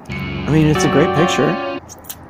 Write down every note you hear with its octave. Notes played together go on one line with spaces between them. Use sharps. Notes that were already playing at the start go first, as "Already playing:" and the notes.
C#2 F#2 C#7
F#4 D5 G5 E6
C#4 F4 C#5 G6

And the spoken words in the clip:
mean, it's a great picture.